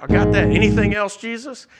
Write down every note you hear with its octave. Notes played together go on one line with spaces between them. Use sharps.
A#1 G#2 C#3 G#3